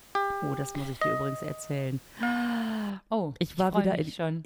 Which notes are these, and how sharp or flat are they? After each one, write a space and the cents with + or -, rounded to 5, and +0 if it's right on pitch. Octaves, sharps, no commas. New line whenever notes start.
G4 +25
D#5 +10
F5 +45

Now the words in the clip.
Oh, das muss ich dir übrigens erzählen. oh, Ich war freu wieder in, schon.